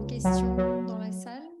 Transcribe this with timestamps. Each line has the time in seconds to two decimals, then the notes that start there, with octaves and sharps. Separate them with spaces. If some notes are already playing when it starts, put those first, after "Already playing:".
Already playing: C#2
0.24 F#3
0.58 F#3